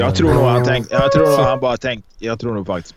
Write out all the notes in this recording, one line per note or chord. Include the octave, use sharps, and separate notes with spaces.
B2
C#5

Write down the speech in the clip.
Jag tror nog han tänkte, jag tror nog han bara tänkte, jag tror nog faktiskt